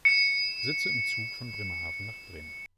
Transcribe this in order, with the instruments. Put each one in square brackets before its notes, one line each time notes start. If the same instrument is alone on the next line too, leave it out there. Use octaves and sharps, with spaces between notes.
[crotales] C#7 E7